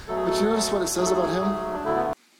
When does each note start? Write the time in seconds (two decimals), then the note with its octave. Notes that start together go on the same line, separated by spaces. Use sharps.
0.07 B2 F#3 A3 A4
0.16 G#4
0.25 A4
0.51 B2 F#3 A3
0.96 G#2 F#3 A3 G#4
1.05 A4
1.14 G#4
1.39 G#2 F#3 A3
1.72 D4
1.84 D2 D3 A3 E4
1.95 B3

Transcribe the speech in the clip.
But you notice what it says about him?